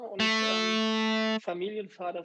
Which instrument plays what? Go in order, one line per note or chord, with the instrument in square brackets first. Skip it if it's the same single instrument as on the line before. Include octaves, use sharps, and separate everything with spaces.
[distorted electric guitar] A3